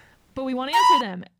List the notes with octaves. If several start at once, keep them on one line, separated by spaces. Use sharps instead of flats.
A#5
B5